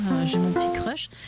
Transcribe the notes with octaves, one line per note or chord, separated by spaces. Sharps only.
C4
A4
F4